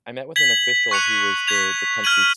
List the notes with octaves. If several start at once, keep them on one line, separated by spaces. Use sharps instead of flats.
G#6 B6 F#7
C#6 F#6 C#7 F7
G#6 B6 F7
F6 G#6 D#7 F#7